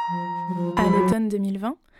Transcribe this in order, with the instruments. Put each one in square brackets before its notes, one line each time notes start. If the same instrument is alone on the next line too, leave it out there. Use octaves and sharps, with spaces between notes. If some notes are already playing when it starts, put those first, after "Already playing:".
Already playing: [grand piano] A#5
[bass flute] F3
F#3
F3
[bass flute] F#3 [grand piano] B5
[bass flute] F3
F#3